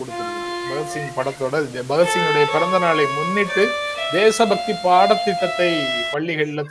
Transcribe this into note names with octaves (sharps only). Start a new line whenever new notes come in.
F4
A4
C#5
D5
E5
F5
F5
E5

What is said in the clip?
கொடுத்துருக்குது. பகத்சிங் படத்தோட பகத்சிங்குடைய பிறந்த நாளை முன்னிட்டு தேசபக்தி பாடத்திட்டத்தை பள்ளிகளில்